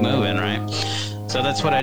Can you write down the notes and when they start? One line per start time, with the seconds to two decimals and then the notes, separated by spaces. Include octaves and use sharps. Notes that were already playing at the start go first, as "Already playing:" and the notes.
Already playing: G#2
0.13 A#3 D4
0.43 F3 G#3
0.72 D#3 G3
1.29 D#3 G3
1.59 D#3 G3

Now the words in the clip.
moving, right? So that's what I